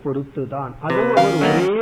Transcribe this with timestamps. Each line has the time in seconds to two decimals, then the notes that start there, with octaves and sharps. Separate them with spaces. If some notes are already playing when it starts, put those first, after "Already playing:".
0.90 C3 B4
1.17 D#3 C#4 A#4 F5
1.41 F#3 A#3 B3 D#5